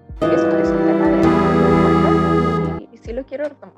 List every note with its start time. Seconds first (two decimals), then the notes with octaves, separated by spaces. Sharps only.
0.22 E3 G3 E4 F4 D#5
1.23 E2 G#4